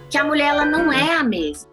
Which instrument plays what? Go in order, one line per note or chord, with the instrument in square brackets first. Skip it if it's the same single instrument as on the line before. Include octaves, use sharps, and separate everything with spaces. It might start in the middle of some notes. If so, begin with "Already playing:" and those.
[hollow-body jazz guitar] D#5
[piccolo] G5
[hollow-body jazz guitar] B4 [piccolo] G6
[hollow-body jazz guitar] G3 C#4 D#4
E2 D3 D#3